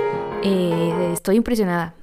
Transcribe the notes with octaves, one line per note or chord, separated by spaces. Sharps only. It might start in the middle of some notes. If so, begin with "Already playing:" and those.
Already playing: C#3 G#4 A#4
F2
C#2
C#2
G#1 A4 B4
G#1 G#4 A#4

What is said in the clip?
Eh, estoy impresionada.